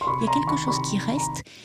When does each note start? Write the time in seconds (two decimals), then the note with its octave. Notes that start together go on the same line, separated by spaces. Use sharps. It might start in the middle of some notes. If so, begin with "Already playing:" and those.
0.01 C6
0.07 C3 B5 C#6
0.27 A#5 C6
0.37 D#3
0.47 B5 C#6
0.67 C3 B5 C#6
0.98 D#3
1.17 A#5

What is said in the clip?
il y a quelque chose qui reste,